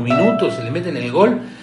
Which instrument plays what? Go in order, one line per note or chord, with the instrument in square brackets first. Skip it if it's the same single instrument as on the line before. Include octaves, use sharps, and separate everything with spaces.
[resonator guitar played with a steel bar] E5